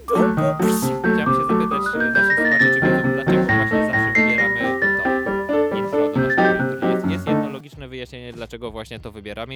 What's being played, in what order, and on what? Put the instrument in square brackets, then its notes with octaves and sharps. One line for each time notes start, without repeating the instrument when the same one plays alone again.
[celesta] D6
[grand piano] F#3 A3
[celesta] F#6
[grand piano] D#3 [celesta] D#6
[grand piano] F#3 A3
[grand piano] C3 [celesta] A5
[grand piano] F#3 A3 [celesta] G6
[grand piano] C3 [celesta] D6
[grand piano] F#3 A3
[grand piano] G3 [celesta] D#6
[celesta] F#6
[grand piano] A#3 D#4
[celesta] G6
[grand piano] G3 [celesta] G6
[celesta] A#6
[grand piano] A#3 D#4
[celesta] A6
A#6
[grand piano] C3 [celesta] A6
[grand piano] D#3 F#3 C4
C3
D#3 F#3 C4
[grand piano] A2 [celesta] A#6
[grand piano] A3 D#4
[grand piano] A2 [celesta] A#6
[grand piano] A3 D#4 [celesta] C7
[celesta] C7
[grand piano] G3 [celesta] A#6
[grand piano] C4 G4
[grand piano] G3 [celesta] A6
[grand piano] C4 G4
G3
D4 A4
G3
D4 A4
[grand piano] C3 [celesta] G6
[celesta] A6
[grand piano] F#3 C4 D#4 G4
[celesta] G6
[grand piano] C3 [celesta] F#6
[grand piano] F#3 C4 D#4 G4
F#2
D3 A3 D#4